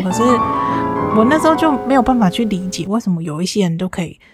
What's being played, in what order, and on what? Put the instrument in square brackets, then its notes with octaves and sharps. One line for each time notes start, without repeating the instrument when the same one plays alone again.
[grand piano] A#2 F#3 A3 D4 A5
C#6
D6
F2 C#3 E3 C#6
B5
A#2 F3 G#3 C#4 E4 B5
G2 D#3 G#3 B3 D#4 C6
C#6
A#2 F#3 B3 C6
B5
G#3 C4 F#5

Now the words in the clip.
可是我那时候就没有办法去理解，为什么有一些人都可以